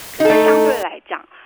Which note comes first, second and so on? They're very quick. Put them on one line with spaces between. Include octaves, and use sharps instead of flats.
D#4 A4 A3